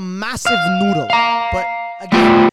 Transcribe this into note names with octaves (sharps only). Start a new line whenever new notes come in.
F5
F5 A#5
G3 A3 B3 C4 F4 G4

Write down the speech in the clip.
massive noodle, but again,